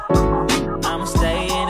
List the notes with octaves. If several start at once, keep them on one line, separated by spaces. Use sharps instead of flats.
E3 C#4 F#4 A4 C#5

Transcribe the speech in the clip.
I'ma stay in